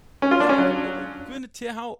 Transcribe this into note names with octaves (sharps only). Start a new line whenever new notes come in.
C#4
F4
D4
C#4
F#3